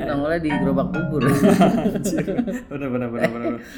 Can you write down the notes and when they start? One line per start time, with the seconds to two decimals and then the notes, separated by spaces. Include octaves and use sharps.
0.50 D3 F3 F#3 A3 A#3
0.94 C#3 D#5 G#5
1.21 C#4 D4 G#4